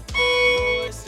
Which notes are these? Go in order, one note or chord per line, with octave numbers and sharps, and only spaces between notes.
B4 C#6